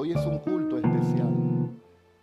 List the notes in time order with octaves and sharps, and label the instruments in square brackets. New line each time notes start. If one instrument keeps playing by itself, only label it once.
[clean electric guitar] D2 D5
D#4
C3 D#3 F3 A#3 B3